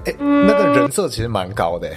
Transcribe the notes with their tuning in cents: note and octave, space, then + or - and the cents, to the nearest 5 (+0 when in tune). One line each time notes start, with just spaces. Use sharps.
D4 -45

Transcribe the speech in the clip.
哎，那个人设其实蛮高的。